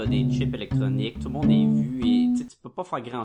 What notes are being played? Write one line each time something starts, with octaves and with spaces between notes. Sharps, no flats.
C#2 B2
C3
D2
D3 A3
B3